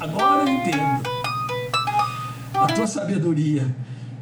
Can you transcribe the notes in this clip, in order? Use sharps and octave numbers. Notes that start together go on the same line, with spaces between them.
G4
F4
C#4
B4
D#6
B4
E6
G#4
D#6
G4
E4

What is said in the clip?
Agora eu entendo. A tua sabedoria